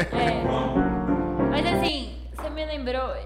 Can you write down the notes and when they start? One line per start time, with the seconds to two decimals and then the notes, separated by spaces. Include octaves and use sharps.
0.12 E2 C#3 F3 A#3
0.44 C3 E3 A3 C4
0.75 D3 F#3 A#3 C#4 F#4
1.07 G2 D3 F3
1.39 C3 D#3 G3 A#3 C#4
1.70 A#2 G3 C4 E4 G4